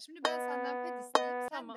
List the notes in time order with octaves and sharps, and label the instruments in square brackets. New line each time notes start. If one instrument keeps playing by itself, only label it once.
[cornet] B3 [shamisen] D#5
[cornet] B3 [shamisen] D#5